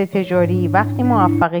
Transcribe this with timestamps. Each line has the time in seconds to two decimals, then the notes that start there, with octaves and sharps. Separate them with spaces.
0.13 E3 C#5
0.34 G#2
0.44 D4
0.54 E3
0.73 E3 C#4
0.95 G#2
1.05 D4
1.15 E3
1.20 E4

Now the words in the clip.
تجاری وقتی موفقه